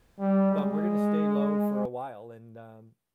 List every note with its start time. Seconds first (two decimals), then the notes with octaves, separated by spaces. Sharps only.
0.19 G3
0.51 G#3